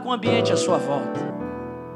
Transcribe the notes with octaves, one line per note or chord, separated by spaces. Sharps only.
A2 E3 G3 B3
C4
D3 G3